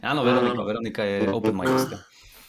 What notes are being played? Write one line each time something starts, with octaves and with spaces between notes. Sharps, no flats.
B2
A2
G2
A2
C3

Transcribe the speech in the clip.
Áno, Veronika, Áno, áno. Veronika je open micista.